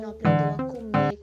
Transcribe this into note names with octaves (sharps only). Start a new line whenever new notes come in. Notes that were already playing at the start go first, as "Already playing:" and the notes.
Already playing: A3
D3 E3
C4
D3 C4